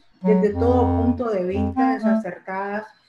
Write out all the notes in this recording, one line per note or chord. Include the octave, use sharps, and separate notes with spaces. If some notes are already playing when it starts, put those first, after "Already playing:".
F#3
F2
F2
C4
A3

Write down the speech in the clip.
desde todo punto de vista desacertadas,